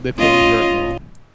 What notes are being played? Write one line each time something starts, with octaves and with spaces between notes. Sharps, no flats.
C#4 F4 D#5